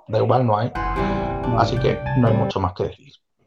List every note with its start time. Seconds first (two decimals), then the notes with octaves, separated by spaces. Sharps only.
0.75 F#1 E3 B4 C5 F#5 G#5
0.96 A1 E2 C3 E3 G3
1.43 D4
1.74 C3 D5 G5
2.06 C#3 B3 G#5 A5 A6
2.27 G3 C4